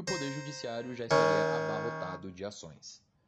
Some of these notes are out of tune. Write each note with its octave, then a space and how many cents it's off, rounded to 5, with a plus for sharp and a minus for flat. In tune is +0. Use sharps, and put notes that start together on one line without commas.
C5 +0 A#5 +0
D#3 +30 C#4 +0